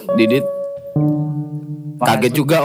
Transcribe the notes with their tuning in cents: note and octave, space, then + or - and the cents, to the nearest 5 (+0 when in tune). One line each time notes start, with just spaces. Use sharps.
C#5 +25
D3 +30